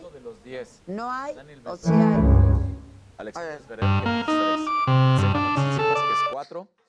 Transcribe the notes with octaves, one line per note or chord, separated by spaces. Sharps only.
E3 A3
C#2 G2
G2
A#3
D#4
D6
C3
G2
D4
C#3
A4
D5